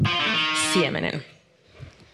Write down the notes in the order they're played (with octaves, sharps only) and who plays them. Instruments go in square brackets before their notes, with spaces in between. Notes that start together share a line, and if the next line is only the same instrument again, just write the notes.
[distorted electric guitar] F3
F4
D3
A3
D#3